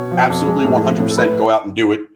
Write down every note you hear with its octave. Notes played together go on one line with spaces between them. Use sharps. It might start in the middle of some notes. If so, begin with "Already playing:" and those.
Already playing: B2 C#5
F3
F2
G#3
A2
F3
A2
A4
A3 B4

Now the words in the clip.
absolutely 100% go out and do it.